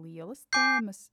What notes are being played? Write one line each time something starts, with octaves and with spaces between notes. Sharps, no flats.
G#5 D6 G6 C7